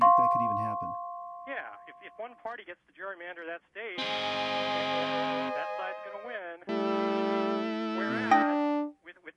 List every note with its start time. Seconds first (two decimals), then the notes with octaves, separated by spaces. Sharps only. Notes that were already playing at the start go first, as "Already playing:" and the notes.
0.01 F5 C6 C#6
3.98 C4 G#4 C5 D#5 G#5
6.69 G3 A3 E4
8.31 D4 G5 D#6 A#6